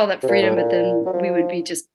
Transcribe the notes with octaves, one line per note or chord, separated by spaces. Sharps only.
C3
A#2
A2
A#2
F#3
F3